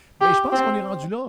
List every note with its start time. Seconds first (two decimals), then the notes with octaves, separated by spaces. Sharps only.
0.21 G4
0.52 C4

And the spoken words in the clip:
Mais je pense qu'on est rendu là.